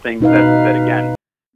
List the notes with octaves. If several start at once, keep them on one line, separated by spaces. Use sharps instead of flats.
B2 D#4 B4 F5